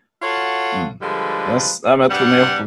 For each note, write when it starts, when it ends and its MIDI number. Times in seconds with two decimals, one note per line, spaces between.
0.22 0.86 65
0.22 0.86 66
0.22 0.86 69
0.22 0.86 73
0.22 0.86 78
0.22 0.86 81
1.01 1.70 50
1.01 1.70 53
1.01 1.70 55
1.01 1.70 56
1.01 1.70 69
1.01 1.70 71
2.10 2.58 43
2.10 2.58 55
2.10 2.58 78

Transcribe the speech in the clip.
Mm. Yes, jeg tror vi hopper